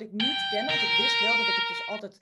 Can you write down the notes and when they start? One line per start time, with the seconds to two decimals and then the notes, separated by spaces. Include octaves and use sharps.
0.20 G5
0.70 A#4